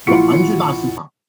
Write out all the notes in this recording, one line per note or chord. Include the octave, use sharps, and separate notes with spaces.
A#1 E4 F4 F#5 C#6 C#7